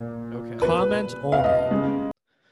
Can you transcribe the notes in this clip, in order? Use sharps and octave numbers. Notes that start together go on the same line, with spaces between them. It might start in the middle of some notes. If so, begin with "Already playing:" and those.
Already playing: A#2 A#3
B4
F5
D#5
C#3 G#3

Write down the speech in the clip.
Okay. Comment only.